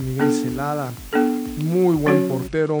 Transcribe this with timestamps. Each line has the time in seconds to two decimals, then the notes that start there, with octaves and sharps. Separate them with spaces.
0.20 B3 D4 A4
1.13 B3 D4 A4
2.06 F#3 C#4 F#4 C#5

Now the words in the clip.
Miguel Celada, muy buen portero,